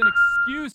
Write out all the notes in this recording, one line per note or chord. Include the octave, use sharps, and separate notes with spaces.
F6